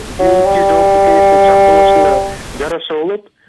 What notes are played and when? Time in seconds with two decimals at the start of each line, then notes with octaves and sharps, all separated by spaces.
0.19 F#3
0.46 G3